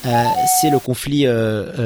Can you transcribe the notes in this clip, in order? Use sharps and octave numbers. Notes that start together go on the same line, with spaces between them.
G#5
A5
F#5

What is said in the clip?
c'est le conflit